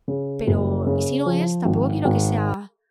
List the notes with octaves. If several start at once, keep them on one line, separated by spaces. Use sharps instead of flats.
C#3
F#1
C#3
F3
G#1
G#1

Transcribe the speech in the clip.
Pero, y si no es, tampoco quiero que sea